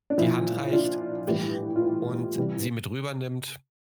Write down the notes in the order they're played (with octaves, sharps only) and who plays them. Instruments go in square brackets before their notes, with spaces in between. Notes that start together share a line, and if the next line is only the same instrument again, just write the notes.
[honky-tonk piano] D4
A#2 F3 E4
D4 F4
A2 E3 G3 E4 G4
F4
E4
C3 E3 G3